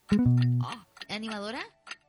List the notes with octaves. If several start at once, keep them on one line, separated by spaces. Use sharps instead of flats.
G#3
B3
B2